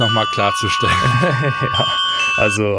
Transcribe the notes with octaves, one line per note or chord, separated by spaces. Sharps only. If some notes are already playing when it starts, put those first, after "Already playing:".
Already playing: F#6 F#7
D6
D6
C#6
C#6
C#6
C#6
G6
G6
G6
D6
D6
D6 G7
F#7
F#6
G7
F#6 F#7
D6 E7
F#6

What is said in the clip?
nochmal klarzustellen. ja, also